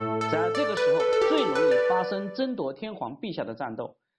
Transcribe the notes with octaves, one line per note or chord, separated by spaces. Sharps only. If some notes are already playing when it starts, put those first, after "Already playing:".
Already playing: A2 A3 A4
A4
D5
B4
A4
A4
G4
A4
B4
D5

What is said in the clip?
在这个时候，最容易发生争夺天皇陛下的战斗，